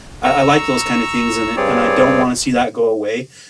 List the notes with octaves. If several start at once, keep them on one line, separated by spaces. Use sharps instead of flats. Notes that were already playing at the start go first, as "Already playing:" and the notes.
A#5 C#6 E6
G2 G3 C4 G#4 C#5 D5